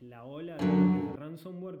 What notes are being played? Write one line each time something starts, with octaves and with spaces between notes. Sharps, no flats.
F#2 D3 F#3